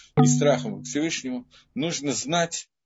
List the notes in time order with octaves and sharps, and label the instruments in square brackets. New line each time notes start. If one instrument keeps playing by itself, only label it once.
[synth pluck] D3 B3